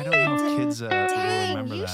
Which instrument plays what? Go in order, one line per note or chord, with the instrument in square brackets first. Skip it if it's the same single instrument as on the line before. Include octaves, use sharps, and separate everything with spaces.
[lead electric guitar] E5
D4
F#4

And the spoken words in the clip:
I don't know if kids uh, Dang, remember you that.